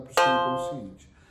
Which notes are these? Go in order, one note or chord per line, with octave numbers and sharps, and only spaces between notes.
F3 C5